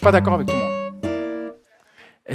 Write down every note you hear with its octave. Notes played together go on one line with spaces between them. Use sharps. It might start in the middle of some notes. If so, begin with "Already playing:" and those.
G2
C#5
A#3 E4 D5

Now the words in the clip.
suis pas d'accord avec tout le monde. Et